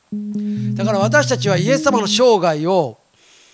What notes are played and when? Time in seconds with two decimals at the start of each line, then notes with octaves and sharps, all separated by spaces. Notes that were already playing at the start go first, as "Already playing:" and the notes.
0.12 G#3
0.35 G#3
0.57 B2
0.79 A3
1.02 B2
1.23 B2
1.45 D#3
1.67 D#4
1.90 G#3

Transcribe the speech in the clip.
だから私たちはイエス様の生涯を